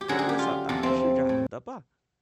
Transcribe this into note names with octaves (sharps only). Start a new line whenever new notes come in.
G4
F#2 D3 F#3 G#4
G#4
G4
F4
E2 C3 F3
C4
A2